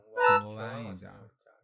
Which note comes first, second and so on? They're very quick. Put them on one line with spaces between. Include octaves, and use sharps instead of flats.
B4 A#5 A5 E6